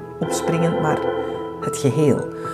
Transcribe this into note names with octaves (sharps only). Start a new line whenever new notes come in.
C4 F4 A4 B4 G5